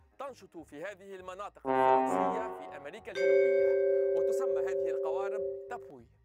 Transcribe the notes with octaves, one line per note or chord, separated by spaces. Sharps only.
C3
F#2
G4 C5 C#5